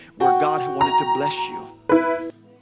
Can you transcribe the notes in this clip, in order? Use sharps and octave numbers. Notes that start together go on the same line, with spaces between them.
F#4 F#5 G5
A#5
E4 B4